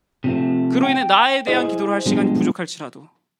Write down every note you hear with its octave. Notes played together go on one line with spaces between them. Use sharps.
C3 F3 A3
G5
E4 G#4 C5 D#5
B2 F3 G3 G#3 D4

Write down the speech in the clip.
그로 인해 나에 대한 기도를 할 시간이 부족할지라도